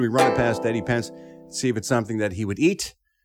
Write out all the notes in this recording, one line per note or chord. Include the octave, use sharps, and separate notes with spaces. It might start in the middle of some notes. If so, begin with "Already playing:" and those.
E3 G3 C4 A4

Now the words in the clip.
We run it past Eddie Pence, see if it's something that he would eat,